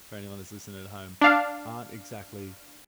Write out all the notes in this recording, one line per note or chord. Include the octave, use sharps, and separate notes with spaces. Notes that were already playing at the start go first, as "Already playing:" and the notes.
D4 F5